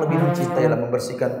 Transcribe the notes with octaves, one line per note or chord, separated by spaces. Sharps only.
E3
F3
D#3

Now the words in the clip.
lebih mencintai lah membersihkan